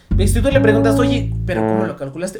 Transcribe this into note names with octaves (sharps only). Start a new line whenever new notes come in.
F#1 C#2
A1 C#4
A2